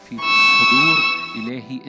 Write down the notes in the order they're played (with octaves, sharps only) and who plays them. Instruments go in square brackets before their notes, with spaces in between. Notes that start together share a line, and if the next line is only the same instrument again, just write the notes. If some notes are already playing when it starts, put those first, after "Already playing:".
[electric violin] C#6 E6